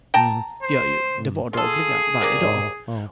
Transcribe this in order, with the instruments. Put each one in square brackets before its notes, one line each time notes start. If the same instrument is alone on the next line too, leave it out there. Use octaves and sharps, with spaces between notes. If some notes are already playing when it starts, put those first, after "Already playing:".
[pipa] G5 A5 A#5
[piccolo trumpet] C5
[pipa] F4 A4 [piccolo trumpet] G#4
[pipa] C3 A#3 D5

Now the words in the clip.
Mm. gör ju det Mm. vardagliga varje dag. Ja, ja.